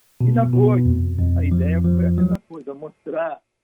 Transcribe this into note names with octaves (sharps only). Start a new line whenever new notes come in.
B2
B2
F2
F2
F3
F3
F#3